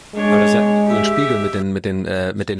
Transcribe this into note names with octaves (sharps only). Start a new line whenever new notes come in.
G#3 D4 C#5
G4 E5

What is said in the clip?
Ja, weil das ja, haben die coolen Spiegel mit den, mit den, äh, mit den